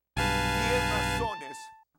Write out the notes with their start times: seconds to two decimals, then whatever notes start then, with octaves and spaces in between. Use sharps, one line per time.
0.17 B1 G2 B4 F5 G#5 A5